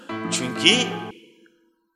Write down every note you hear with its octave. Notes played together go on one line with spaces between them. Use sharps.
A2 E4
F3
E4
A2
A2 E4
F3 F#4
G4
A2 G#4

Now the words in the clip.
Chunki